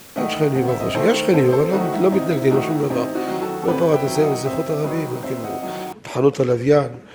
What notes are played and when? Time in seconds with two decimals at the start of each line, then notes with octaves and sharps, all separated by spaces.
0.16 D#3 A3 D#5 F#5
0.53 C3 F#5
0.68 E5
0.80 D#5
0.94 D#3 A3 A4 C5
1.33 C3 A4 C5
1.53 A4 C5
1.72 D#3 A3 D#4 F#4
1.92 E4
2.12 C3 D#4
2.30 E4
2.51 D#3 A3 D#4 F#4
2.69 E4
2.90 C3 D#4
3.15 D#4 F#4
3.28 D#3 F#3
3.41 F#4 A4
3.62 A4
3.68 C3 G4 B4
3.93 E5 G5
4.06 D#3 F#3
4.15 G5
4.19 D#5 F#5
4.45 C3 C5 E5
4.84 D#3 F#3 B4 D#5
5.23 C3 C5 E5
5.44 D#5 F#5
5.62 D#3 F#3 D#5 F#5
5.75 F#5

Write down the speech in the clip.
אין שכנים ברוך השם, יש שכנים, אבל לא, לא מתנגדים, לא שום דבר. אומר פרת יוסף, זכות הרבים, כן, תחנות הלוויין,